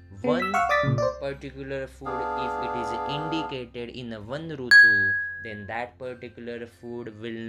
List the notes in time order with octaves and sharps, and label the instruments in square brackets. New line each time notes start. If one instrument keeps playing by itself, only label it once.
[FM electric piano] B3
E6 B6
F5 F#5 C#6 E6 F6
D5 D6 D#6 A6 B6
A#2 C#3
C5 D5
[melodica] B3 D4 G#4 F5
[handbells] G#6